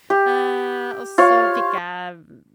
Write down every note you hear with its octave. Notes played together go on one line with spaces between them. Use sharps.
G4
F4 C#5 F5